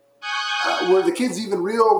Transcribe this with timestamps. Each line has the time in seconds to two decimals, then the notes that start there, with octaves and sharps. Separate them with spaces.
0.21 G#5 C#6 D#6 F#6 G6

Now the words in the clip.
uh, were the kids even real?